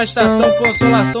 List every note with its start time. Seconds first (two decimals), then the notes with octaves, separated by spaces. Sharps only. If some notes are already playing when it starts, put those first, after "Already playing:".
0.20 A3
0.43 D5
0.65 C7
0.81 C3